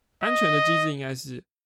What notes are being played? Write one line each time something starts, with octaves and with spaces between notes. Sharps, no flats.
D#5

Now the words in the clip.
安全的机制应该是